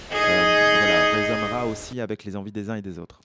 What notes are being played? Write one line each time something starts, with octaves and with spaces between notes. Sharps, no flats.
D#4 G#4 D#5